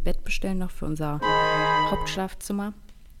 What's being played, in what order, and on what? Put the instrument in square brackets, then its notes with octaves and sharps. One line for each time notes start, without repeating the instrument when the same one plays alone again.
[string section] D#3 [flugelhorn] G#4 [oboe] C5 [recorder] B5